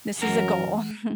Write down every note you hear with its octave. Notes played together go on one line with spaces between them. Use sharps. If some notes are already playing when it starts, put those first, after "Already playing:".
F#2 E3 F#3 A#4 F#5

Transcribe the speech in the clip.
This is a goal.